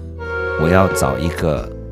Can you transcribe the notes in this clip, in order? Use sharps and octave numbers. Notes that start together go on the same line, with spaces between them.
F#4 A#4 C5 C#5